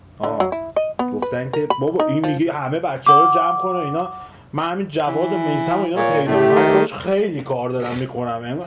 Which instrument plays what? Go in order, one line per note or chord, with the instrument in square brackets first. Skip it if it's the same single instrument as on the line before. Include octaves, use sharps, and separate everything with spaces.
[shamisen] D3
F#3
E4
D#5
B3
B4
A#4
B5
D#4
F3
[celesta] F#5 D6
[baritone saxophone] E3
[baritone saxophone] A#2 [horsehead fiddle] C#5
[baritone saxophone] A2 [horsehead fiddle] A3 G4
[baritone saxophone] D#3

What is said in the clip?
آها. گفتن که بابا این میگه همه بچه ها رو جمع کن و اینا. من همین جواد و میسم و اینا رو پیدا می‌کنم. خودش خیلی کار دارم می‌کنم.